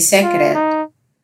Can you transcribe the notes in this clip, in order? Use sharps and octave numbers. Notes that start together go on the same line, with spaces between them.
F4
D#4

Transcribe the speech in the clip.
secreto.